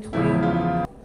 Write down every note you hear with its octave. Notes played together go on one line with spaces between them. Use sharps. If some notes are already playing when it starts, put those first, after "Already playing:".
E2 C#3 F3 E4
F4